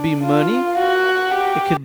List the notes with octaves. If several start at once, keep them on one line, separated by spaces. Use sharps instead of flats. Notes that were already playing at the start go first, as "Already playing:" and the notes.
Already playing: D4
F4
F#4
G4